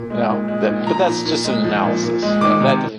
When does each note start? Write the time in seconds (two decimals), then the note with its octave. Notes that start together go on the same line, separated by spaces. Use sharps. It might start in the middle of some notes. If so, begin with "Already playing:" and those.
Already playing: A#2
0.10 G#3
0.29 A#2
0.48 G#3
0.68 A#2
0.87 F3 A#5
1.06 A#2
1.25 A#2
1.44 G#3
1.64 F3
1.83 A#2
2.03 A#2
2.23 G#3
2.41 D#3 D6
2.60 C3